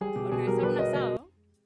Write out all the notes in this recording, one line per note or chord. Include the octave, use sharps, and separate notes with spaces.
G3 G#4
B2 G4
B2 G#4
G3 A#4
G3 B4
B2 D#5
B2 D#5